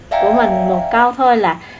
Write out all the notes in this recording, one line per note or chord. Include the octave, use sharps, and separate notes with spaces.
D5 E5 F5 G5 G#5 A#5